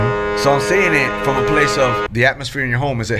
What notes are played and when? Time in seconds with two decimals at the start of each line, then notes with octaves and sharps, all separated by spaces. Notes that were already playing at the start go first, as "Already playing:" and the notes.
Already playing: G#2 E3 G#3
1.37 G#4